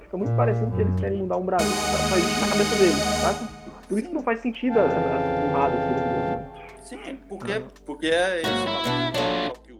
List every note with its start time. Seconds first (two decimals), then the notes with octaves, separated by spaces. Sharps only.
0.20 A#2
0.71 F#2
1.58 D#2 G#3 D#5 F#5 D#6 C#7
4.70 F2 C#3 E3 F5 G5 A5
8.44 G#2 F#3 A#3 F#4
8.67 E4
8.84 B2 B3 D4
9.14 F#3 D4 F4 A4